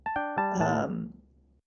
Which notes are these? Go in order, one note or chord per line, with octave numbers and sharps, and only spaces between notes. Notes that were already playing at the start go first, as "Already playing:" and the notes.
A5
D4 G5
G3 A5
A2 A5